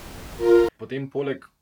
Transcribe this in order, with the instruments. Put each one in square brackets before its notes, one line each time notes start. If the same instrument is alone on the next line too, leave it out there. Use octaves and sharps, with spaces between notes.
[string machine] F4 A#4